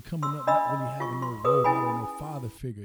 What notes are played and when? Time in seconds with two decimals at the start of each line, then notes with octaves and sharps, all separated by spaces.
0.23 C6 E6
0.47 D4 D#5 B5 E6
1.00 F4 C#6
1.22 C6
1.44 G#4 A#4 B4 D#6
1.64 C#4 E4 G#5 B5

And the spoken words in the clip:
coming up, not really having no role model, no father figure.